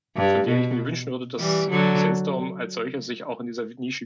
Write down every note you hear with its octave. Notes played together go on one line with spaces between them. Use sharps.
G2
B2
E3 G3
D3 F#3